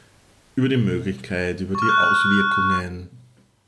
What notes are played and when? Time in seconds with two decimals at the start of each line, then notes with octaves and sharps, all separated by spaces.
1.75 C#6
1.82 F6
1.89 F#6